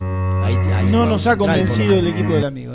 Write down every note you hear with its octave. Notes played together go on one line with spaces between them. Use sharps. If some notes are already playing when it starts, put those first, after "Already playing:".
Already playing: F#2
G#2
G#2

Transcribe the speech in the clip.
Ahí, ahí no nos ha convencido el equipo del amigo.